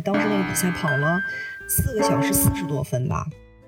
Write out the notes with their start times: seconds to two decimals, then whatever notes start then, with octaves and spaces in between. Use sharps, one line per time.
0.14 C2 D4
0.88 G6
1.99 C#4 A4 C#5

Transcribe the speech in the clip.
当时那个比赛跑了四个小时四十多分吧。